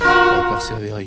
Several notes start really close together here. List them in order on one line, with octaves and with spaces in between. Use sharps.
A#4 F4 F#4